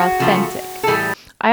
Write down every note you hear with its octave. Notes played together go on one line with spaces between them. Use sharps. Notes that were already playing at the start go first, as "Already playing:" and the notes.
Already playing: F#4 G#4
C#3 F3 A3
A4
A2 E3 G3 G#4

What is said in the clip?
authentic. I